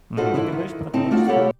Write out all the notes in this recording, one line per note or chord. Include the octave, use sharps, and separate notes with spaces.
D#4 F4 F#4 A4 B4 C5
E3 E4 B4 C5
D#3
C4 D#4 E4 C5 A5
A3 D4 F4 F#4
E4 G4 A4 C#5 F5 F#5